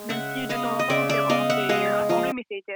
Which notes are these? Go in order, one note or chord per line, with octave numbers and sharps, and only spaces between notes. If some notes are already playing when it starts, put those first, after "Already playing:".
Already playing: G#3
C#3 E5 F#5
B3 D#5 F5
D#5
C#3 D5 E5
D5 E5
B3 D#5 F5
E5 F#5
G#3 D#5 F5
F3 D#5 F5